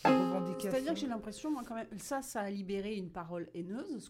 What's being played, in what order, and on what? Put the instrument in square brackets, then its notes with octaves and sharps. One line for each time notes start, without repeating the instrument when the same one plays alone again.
[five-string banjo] C4 G#4 G#5 A5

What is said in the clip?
des revendications? C'est-à-dire que j'ai l'impression, moi, quand même, ça, ça a libéré une parole haineuse, ce